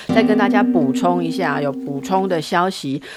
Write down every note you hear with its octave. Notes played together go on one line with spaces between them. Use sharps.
B3 C4 G4 A#4 D5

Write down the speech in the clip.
再跟大家补充一下，有补充的消息，